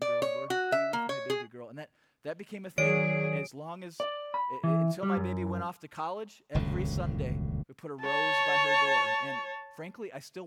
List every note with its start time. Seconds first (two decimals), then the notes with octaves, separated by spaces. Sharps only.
0.02 D5
0.22 C#5
0.50 F#4
0.72 E5
0.93 A#3
1.09 C#5
1.30 G#4
2.78 D#3 F#3 G#4 C#5 D5 D7
4.00 D5
4.34 B5
4.64 E3
5.03 G3
5.17 F#2
6.55 D#1 C#2 F#2 D3
8.03 C#5 A5